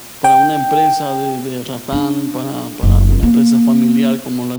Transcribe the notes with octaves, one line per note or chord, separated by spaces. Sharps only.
G5
D4
F#1
A#3